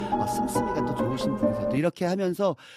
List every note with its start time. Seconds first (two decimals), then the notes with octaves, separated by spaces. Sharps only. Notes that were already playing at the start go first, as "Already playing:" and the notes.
Already playing: C2 B2 G#3 A5
0.12 B2 G#5
0.34 G#3
0.55 C2 B4
0.77 B2
0.99 A2 C5
1.21 G#3 C5
1.43 A2 D5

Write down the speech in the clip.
어, 씀씀이가 또 좋으신 분이세요. 또 이렇게 하면서